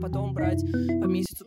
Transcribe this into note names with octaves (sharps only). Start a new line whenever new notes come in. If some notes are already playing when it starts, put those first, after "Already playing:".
Already playing: E2 E3 F#3 F#4
C3
D#4
F#2 E4
B3
E4
F#3